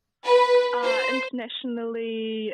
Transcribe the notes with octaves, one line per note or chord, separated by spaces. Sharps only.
B4
C5